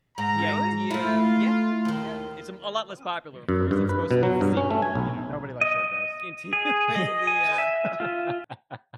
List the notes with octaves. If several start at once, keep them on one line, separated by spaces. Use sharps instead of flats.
G#2 A#5
A3 E4 F4
D#2 D#3
F#2
G2
B4
B2
F#3
G2
C#4
A3
G#5
B1
D#5
G#4
D#5
G#5
E5
F4